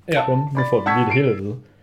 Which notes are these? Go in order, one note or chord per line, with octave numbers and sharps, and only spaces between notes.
A5
D5 B5 A6
F#5 A5 C#6 E6 G#6 B6
C7 D7